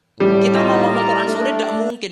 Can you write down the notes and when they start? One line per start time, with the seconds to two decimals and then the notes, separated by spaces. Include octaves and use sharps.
0.20 A2 G3
0.55 D#4 F4 D#5
0.93 A#4 D5 A#5
1.27 A3 D4